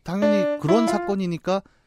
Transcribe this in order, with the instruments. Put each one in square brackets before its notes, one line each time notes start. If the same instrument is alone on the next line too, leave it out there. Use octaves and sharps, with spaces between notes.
[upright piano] D4
E4
F4